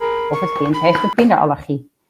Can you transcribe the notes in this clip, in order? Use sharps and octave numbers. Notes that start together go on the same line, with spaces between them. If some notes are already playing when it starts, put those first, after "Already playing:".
Already playing: G#4 A#4 B5
C#6
B5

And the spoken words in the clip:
Of het kind heeft een pinderallergie.